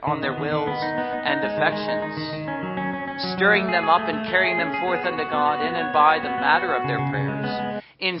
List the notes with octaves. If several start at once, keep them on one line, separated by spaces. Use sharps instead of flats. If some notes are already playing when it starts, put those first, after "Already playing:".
D#3
B3
D#3
D#3
B3
D#4
B3
D#4
D#4
G#3
D#3
G#3
D#4
D#4
D#3
D#3
C#4
F#3
C#4
C#4
C#4
F#3
F#3
A3
G#4
G#4
A3
A3
A3
G#4
C#4
G#4
B3
F#4
F#4
B3
F#4
B3
C#5
B3
F#4
B3
B3
F#4
F#4
C#3
C#3
C#3
G#3
B3
G#3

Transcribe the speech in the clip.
on their wills and affections, stirring them up and carrying them forth unto God in and by the matter of their prayers in